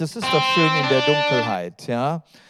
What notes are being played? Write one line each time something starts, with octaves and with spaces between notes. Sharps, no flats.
C4
D4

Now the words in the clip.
Das ist doch schön in der Dunkelheit, ja.